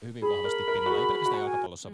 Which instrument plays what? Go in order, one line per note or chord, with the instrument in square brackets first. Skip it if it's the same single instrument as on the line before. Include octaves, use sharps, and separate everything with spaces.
[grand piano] G#4 [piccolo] B5
[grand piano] A#4
A#4
F#4
G#4
F#4
[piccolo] F#5
G#5